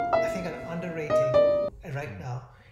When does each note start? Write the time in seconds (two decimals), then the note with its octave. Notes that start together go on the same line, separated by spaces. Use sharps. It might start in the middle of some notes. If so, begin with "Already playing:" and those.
Already playing: F5
0.13 E5
1.10 D#5
1.34 D5